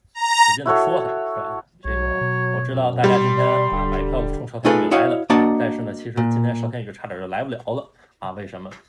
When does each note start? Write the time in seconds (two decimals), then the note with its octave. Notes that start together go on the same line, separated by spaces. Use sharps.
0.14 A#5
0.66 E4 F#4 A4 C#5
1.85 B1 F#3 C#5
2.21 B2
2.69 F#2
3.04 G3 C6
3.37 D5
3.72 D#1 D3
4.65 A3 D#4 F4 G#4 A4 B4
4.91 E4 F#4 C#5 D#5 F5
5.30 A#3 D4 F#4 D#5 A5
6.17 A#2